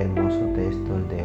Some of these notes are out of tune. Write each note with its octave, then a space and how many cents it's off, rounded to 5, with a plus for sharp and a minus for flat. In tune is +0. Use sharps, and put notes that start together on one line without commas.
E4 +15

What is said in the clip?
hermoso texto el de